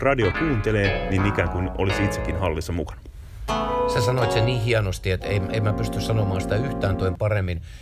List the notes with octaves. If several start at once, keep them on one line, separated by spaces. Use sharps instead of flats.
C3 E4
G#3 D4 F4 A4
B1 F2 G#4 A4 D5 G#5
B2 D#3 F#3
F#2
A1 G#2 D4 G#4 A4 A#5
C#3 A3 B3
B4
C#3 F#3 A#3
F3 A#3 C4 C#4 F4 G4